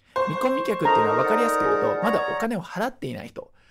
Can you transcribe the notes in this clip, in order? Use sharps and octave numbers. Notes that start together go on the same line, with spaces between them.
C5 C#6
D#4 A4 A#4 A#5
D5 F#5
G#4
C#5 A#5